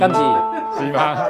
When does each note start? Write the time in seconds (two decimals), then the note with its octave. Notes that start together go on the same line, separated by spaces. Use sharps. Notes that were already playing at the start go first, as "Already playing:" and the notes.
0.10 A3 E5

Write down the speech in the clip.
干不起，是吗？